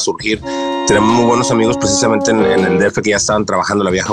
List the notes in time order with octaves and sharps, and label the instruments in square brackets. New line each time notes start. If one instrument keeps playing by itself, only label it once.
[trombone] C#4 [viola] F4 A#5
[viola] D#3 G3 [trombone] B3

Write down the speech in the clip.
surgir. Tenemos muy buenos amigos precisamente en, en el DF que ya estaban trabajando la vieja